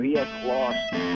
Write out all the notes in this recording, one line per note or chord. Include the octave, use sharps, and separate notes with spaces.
A3
E5
C4 A4